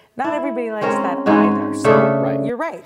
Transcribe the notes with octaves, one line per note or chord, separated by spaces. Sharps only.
E4
G#3 C4 C#4 A#4
G#2 G#3 D#4 F#4
C#3 A3 D4 A4